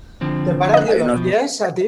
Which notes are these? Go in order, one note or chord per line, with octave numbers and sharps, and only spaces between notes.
D3 F3 C4
D#5 F#6
B2 F3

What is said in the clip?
¿Te para alguien los pies a ti?